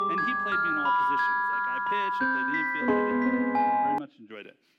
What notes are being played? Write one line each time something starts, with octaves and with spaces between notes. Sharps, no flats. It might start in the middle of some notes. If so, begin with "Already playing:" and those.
Already playing: G3 G#3 D6
G#6
F6
B5
G#6
F6
B5
C4 G6
B6
B3
G#3 C6
B3
C4 B6
B3
G#5